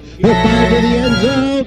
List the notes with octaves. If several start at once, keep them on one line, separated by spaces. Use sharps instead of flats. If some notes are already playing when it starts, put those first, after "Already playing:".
B1 F3 F#3 A4 E5 A#6
A#2 C#3 F6 G#6